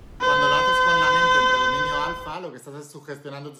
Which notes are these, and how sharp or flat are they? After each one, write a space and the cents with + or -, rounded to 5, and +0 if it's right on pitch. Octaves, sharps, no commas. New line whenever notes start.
C5 -40